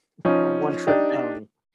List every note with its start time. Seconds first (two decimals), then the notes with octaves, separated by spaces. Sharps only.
0.25 F3 C#4 D#4
0.87 D4 D#4 G4